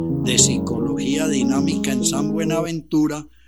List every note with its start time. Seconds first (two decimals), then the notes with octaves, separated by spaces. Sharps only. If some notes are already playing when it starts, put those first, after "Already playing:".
Already playing: E2
0.09 C#3
0.24 G#3
0.39 F#1
0.54 C#3
0.68 D#3
0.82 C#4
0.97 G#3
1.12 C#4
1.27 G#3
1.41 C#4
1.56 F#2
1.71 G#3
1.86 G#3
2.00 E3
2.15 G#3
2.29 G#3
2.44 D#3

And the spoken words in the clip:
de psicología dinámica en San Buenaventura,